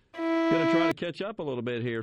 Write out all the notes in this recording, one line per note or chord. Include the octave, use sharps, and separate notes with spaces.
E4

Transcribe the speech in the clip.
Going to try to catch up a little bit here.